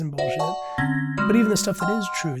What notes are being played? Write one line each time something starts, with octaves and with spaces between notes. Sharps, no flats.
F#4 C5 D5 E5 F#5
D5 F#5 A5 C#6
D3 C4 C#4 G#6 A#6 G7
G3 G#3 F#4 D5
D#5 F#5 G5 C6 F6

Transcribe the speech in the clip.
and bullshit. But even the stuff that is true,